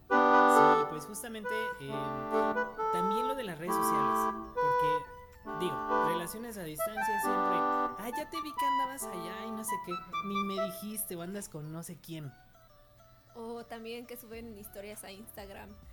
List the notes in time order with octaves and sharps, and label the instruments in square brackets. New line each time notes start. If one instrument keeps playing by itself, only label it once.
[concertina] B3 D4 G4 B4
B4
A4
B4
A3 D4 G4
A4
B4
A4
A3 E4 G4
B4
A3 D4 G4
B4
E5
G5
A5
B3 D4 G4
A5
D6
B5
A3 G4
B5
E6
D6
D6
E5